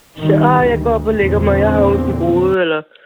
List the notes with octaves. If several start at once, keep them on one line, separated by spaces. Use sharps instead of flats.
D#3 G3
D2
E2 A#2 D3 C4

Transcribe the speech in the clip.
Så ah, jeg går op og lægger mig, jeg har ondt i hovedet, eller